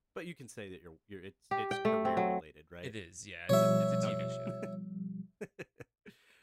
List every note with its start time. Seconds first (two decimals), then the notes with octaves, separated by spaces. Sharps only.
1.51 G4
1.71 G5
1.85 A3
2.05 C4
2.17 F#3
3.49 B2 F3 G3 C#5 E5